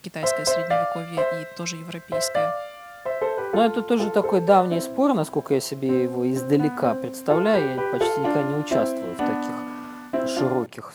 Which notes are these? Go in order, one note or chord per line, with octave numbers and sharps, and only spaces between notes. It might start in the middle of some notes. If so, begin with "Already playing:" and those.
C5 E5
C5 E5
D5 F5
C5 E5
C5 E5
D5 F5
C5 E5
A4 C5
G4 B4
F4 A4
F4 A4
A4 C5
B4 D5
C4 E4
C4
C4
B3
C4
F4 A4
G4 B4
G4 B4
F4 A4
D4 F4
C4 E4
B3 D4
C4 E4
D4 F4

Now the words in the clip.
китайское средневековье и тоже европейское? Но это тоже такой давний спор, насколько я себе его издалека представляю. Я почти никогда не участвую в таких широких,